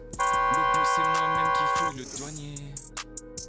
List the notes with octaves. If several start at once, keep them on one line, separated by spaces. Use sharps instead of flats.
B4 C#5 G5 C6